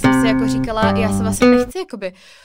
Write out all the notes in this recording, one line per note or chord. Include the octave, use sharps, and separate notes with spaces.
C3
G2
B3